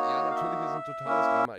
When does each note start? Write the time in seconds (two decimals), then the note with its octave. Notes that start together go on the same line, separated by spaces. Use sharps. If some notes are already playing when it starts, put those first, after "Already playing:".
Already playing: A#3 D#4 F#4 C#5
0.31 F5
0.36 E5
1.05 A#3 C#4 E4